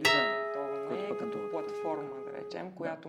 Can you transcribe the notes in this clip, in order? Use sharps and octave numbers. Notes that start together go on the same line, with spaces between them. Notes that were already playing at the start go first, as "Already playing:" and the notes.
G#4 E5 A#5